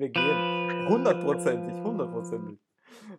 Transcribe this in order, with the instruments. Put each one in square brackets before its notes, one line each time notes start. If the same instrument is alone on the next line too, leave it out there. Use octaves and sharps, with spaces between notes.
[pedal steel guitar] F3 B4